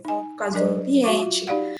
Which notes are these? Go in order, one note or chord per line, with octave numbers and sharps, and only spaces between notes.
D#4 G#5
F#3 D4 A#4 D5 D#5
F#4 E5 F5 C#6 D6
F4
D#4 G4 D5 F5 F#5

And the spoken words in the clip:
vão por causa do ambiente,